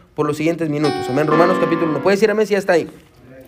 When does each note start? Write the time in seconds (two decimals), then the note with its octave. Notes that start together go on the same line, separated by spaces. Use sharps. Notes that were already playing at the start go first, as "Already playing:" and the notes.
0.84 F#4 G5
1.31 A#3 C#4 E4 B4 C6 D6 A6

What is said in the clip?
por los siguientes minutos. Amén. Romanos capítulo 1. Puede decir amén si ya está ahí.